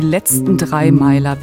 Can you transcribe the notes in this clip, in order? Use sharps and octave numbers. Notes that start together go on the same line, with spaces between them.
C3
C#3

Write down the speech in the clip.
letzten drei Meiler